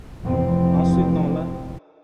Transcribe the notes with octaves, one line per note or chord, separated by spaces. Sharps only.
F1 F2 E3 F3 C4